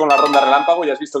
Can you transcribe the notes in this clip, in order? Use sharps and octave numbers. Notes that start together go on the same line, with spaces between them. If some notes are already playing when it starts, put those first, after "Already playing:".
A5
D#6
B5
G#5